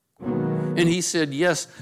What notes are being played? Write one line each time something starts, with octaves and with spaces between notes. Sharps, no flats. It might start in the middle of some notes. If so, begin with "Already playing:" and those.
B2 D#3 F#3 G#3 A#3 B3